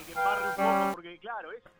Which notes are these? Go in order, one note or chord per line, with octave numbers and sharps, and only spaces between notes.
B4 F5 G5
G3 C#4